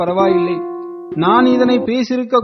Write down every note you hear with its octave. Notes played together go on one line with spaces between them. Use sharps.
F#4
F4
F#4
F#4
F4
D#4
C#4
C4